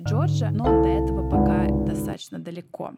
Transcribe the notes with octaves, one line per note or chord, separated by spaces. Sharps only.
G#2 D3
C2 E4 A4 C5 F5 A5
G#1 C#2 F#5